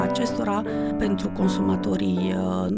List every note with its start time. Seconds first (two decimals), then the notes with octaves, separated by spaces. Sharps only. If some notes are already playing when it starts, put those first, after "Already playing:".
Already playing: C3 G3 B3
0.27 G2
0.66 D3 A3
1.03 F#2
1.42 D3 F#3 B3
1.79 D3
2.17 A3 E4 A4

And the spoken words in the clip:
acestora pentru consumatorii uh,